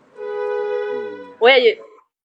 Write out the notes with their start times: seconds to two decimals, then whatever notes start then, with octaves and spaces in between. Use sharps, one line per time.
0.18 G#4 B4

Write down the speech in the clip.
嗯，我也有